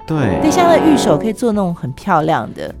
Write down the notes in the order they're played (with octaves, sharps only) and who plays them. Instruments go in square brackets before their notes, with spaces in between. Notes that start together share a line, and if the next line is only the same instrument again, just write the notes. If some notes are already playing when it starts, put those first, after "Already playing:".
[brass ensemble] G#1 F#2 A#2 C#3 F#3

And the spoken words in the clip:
对，对，像那玉手可以做那种很漂亮的。